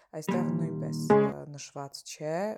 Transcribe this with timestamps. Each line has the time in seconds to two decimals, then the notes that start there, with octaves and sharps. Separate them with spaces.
0.29 D#2 A#2 G3
1.10 C#3 G#3